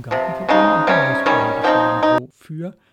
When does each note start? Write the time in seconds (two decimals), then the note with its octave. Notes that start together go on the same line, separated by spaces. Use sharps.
0.11 C3 F3
0.49 C#3 F3 G#3 D#4
0.87 C3 G3 C#4
1.26 D#3 G3 C#4
1.64 F3 C4 D#4 G5
2.03 D#4